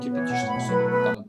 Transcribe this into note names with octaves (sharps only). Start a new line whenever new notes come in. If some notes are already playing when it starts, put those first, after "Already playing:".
Already playing: B3
C#5
E3
B2 F#5
A2
B5
B2
F#3 B4
A3
B4
B3